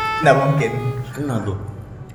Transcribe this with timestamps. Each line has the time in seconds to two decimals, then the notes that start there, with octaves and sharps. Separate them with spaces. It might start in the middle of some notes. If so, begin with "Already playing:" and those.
Already playing: A4
0.25 C#4
0.59 G#4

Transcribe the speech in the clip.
nggak mungkin Kenal tuh.